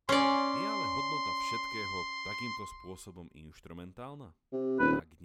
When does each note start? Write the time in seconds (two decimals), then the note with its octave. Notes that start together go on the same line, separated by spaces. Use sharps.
0.09 C#4 D5 C6
4.52 C3
4.80 D#1 B4